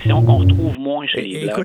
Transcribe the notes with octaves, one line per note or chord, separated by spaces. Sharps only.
A2
A#2
A#2
F#2